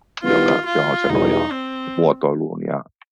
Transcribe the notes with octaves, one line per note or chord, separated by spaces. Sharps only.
D#3 G3 B3 E4 F4
F4
E2 B2 G3 D#4
C4